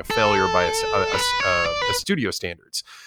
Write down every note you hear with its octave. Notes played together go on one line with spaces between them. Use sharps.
A4
B4
C#5
D5
B4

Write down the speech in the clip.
a failure by a, a, a, a studio standards.